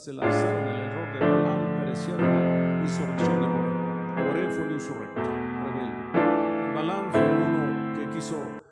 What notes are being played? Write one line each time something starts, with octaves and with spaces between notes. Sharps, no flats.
A2 G#3 D4 F4
D3 F3 A3 D4
F2 C3 F3
G#2 F3 B3
E3 G#3 C4 G#4
E2 B2 A3
E3 A3 D4 F4 A4
D3 A3 C4 E4